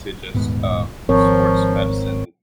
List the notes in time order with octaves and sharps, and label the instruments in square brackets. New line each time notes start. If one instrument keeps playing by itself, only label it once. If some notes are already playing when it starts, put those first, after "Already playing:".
[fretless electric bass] D#1 G#2 B3
[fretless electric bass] G#1 [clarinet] F3 [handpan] C4 A#4 C#5